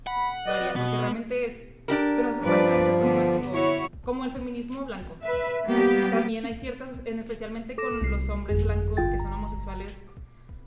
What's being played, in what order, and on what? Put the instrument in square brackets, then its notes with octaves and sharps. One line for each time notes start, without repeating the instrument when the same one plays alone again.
[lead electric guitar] F#5 [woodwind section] B5
[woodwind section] B4 D5 D#5
[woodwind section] B2 [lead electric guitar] B3
[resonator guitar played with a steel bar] D4 G4 A#4
[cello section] G2 B4 D5 [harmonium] F3
[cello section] D3 B3
E4 F#4 C#5
B4 E5
G3 A#3 B3 G4
[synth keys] A4 D6 A#6 E7
C2 C7
G1 F2 G#4
G1 F4 G5 A6
G1 A#5